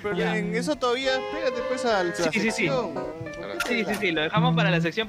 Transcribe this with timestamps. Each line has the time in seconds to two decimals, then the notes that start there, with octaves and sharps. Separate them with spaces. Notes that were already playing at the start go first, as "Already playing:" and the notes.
0.12 F3
1.05 G#4 C5
1.53 D4
1.90 G#3
2.35 A#4
2.48 A#4 C5 E5 F#5 A5 C6
2.65 D#2 G#3 E4 D#6 B6
2.77 B3 E4
2.96 F#3 D#4 B4 C5 D#5
3.26 D5
3.57 F5
4.36 E3